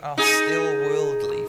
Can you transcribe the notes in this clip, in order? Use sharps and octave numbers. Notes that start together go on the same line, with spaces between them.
D#4 G#4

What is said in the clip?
are still worldly